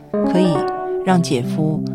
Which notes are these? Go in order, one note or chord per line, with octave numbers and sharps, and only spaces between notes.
G#3
C#4
D#4
D5
F#4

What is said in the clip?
可以让姐夫